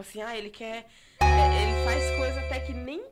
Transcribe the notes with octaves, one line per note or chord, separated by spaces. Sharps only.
D2 F#4 C5 E5 G#5 D7